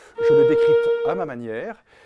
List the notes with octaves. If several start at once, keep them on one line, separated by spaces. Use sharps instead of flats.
A#4
A#4